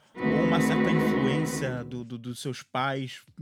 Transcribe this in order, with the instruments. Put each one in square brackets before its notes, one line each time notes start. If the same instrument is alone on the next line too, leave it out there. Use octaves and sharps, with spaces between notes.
[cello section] D2 D#3 G#3 C4 F#4 B4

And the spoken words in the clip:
ou uma certa influência do, do, dos seus pais.